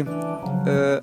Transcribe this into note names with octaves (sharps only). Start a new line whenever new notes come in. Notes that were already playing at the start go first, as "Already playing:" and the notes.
E3 D4
C#3 F3 F#3